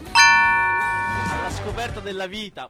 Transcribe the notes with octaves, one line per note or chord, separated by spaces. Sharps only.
A#5 C#6 F#6 A6 D7